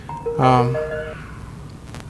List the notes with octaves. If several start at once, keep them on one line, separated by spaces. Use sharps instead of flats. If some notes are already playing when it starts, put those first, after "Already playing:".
A#5
A#4
D#5
A#4
D#5
D#5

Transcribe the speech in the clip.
Um,